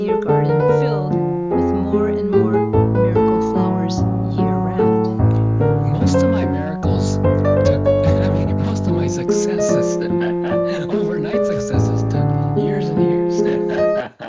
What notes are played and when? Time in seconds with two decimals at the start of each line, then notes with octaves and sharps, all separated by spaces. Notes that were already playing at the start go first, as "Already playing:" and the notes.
Already playing: G#3
0.08 A4
0.28 D3 A4
0.49 A#4
0.60 B4
0.69 D3 A#4
1.10 F3
1.51 F2 G#4
1.92 G#3
2.33 A2 G4
2.53 G#4
2.73 A1 A4
2.95 B4
3.15 A2 A4
3.55 F#3
3.97 A1
4.38 F#3
4.79 A2 A4
5.19 A1
5.60 D3 A#4
6.01 F#2
6.14 C5
6.42 F#3
6.83 G1
7.23 G1 C5
7.45 D5
7.57 C5
7.65 G1 C#5
7.86 C#5
8.06 G1
8.46 G1
8.87 F3
9.28 G#3
9.58 D#5
9.69 F3 D5
10.10 F3
10.50 F3 D5
10.92 G#3
11.33 G#3 D5
11.73 A1
12.14 D3
12.56 G#3
12.97 F3
13.38 G#3
13.78 D#5